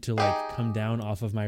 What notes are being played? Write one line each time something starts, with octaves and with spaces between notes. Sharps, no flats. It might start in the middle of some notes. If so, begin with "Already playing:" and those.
D#4 G4 G#4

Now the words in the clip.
to like come down off of my